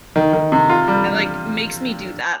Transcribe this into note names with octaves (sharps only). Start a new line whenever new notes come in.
D#3
D#3
C3
F4
G3
G3